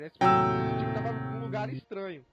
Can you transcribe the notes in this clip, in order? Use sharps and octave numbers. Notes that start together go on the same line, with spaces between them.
D#2 A2 C3 F#3 G5 E6